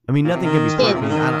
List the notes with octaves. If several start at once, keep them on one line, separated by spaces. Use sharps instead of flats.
A#2
C3
D#3
G#2
A#2
C3
C#3
D#3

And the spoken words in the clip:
I mean, nothing can be. perfect. I mean, I don't.